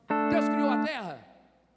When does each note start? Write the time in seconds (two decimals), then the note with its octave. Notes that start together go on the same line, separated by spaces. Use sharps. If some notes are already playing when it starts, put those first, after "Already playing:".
0.10 A3 D4 A4